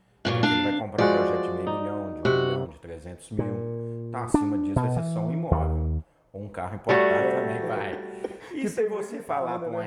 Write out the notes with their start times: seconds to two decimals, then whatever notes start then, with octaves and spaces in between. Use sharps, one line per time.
0.25 G2 A#2 F#3
0.43 D4 F5
0.98 F3 G#3 F#4 D5
1.67 D#4
2.25 C3 F#4
3.39 A#2
4.34 D4
4.76 B2
4.96 E3
5.51 D#2
6.89 G3 A3 F#4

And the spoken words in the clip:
Porque ele vai comprar um projeto de meio milhão, de um milhão, de 300 mil. Então acima disso vai ser só um imóvel. Ou um carro importado É. também vai. E se você falar para uma né?